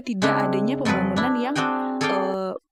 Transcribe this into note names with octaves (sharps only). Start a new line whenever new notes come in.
C#3 G#3 C4 D4 E4
F2 F3 F#3 G#4 B4
D4 E4
C4 D4 F#4 G#4 G5
G#4 A4 C#5 D5 F5 G5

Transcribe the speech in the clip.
tidak adanya pembangunan yang eh,